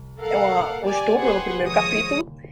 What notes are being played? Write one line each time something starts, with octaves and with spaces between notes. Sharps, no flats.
A4 A#4 F5 F#5
G4 D5 G#5
G4 G#4 B4 C5 F#5
F3 G#3 C#5 D#6 A#6